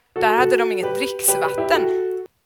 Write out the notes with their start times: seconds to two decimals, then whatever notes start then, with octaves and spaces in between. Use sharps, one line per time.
0.16 F#4 A4
0.38 F#4 A4
0.83 G4 B4
1.28 G4 B4
1.43 G4 B4
1.58 E4 G4
1.73 F#4 A4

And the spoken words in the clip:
där hade de inget dricksvatten.